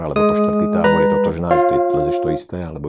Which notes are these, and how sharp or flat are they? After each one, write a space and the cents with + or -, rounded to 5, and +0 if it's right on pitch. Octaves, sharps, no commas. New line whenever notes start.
G#3 +15 D#6 +0
G#3 -40 B4 +0 A#5 +0
F4 +20 C#5 -40 F5 -15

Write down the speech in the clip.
alebo po štvrtý tábor je to totožná, že ty lezeš to isté, alebo